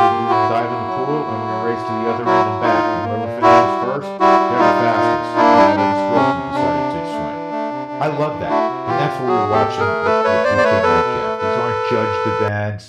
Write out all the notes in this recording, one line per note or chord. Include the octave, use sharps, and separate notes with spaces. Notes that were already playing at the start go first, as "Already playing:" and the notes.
Already playing: F4 G4
A#3
A2 E4 F#4
A2
A#3
F#3
A#3
A#3
F#3
A2
A2
A#3
F#3 E4 F#4
F#3
A2 D#4 F4
A2
A#3
A#2
A#2 E4 F#4
G3
G3
G3
G3 E4 F#4
G3
G3 D#4 F4
A#2
A#2
A#2
A#3 D4 E4
G3 E4
D#4
G3 D4
G3
C3 C#4
C3
C3 D4
C3
E3
A3
E3
A3
C3
C3
E3
E3
A3 E4 F#4
C3
E3 F4 G4
C3
F#3 F#4 G#4
E2
G4 A4
B2
G#4 A#4
A3
A3 A4 B4
A3 B4 C#5
E2 C5 D5
D5
A3 B4 C#5
E2 A4 B4
B2
A3
A3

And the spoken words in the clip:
to we're going to dive in the pool and we're going to race to the other end and back, and whoever finishes first, they're the fastest in whatever stroke you decided to swim. I love that. And that's what we were watching with, with DK Metcalf. These aren't judged events.